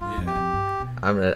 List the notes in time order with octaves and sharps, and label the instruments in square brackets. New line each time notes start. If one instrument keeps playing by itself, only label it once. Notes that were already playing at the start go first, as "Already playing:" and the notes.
[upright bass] G2 [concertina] F4
[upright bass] F2
[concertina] G4
[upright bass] F2
G2
B2